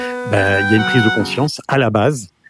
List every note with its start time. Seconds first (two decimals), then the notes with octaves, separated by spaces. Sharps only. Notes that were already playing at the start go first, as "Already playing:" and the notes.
Already playing: B3
0.36 B3 G5
0.77 F#3 F#5
1.20 C#3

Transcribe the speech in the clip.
ben, il y a une prise de conscience à la base